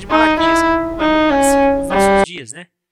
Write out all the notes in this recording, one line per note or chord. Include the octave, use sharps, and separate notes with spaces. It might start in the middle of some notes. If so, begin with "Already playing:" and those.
D#4
E4
D#4
C#4
G3